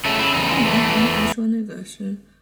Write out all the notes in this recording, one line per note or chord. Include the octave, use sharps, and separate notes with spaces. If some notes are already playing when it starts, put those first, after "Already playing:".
C#3 A3
E4
E2 D#4
G#3
E3 A3
E2